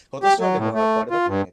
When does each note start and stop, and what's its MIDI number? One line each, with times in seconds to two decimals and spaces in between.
0.23 0.33 67
0.40 0.57 54
0.57 0.69 45
0.75 1.01 57
1.11 1.26 65
1.27 1.41 43